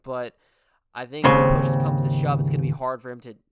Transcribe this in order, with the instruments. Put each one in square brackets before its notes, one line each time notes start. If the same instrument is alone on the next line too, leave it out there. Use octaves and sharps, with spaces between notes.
[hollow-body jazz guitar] D#2 G#2 C#3 C4 C6